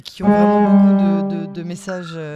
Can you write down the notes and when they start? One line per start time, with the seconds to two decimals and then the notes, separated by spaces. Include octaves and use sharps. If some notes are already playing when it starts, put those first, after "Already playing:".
0.25 G#3
0.65 G3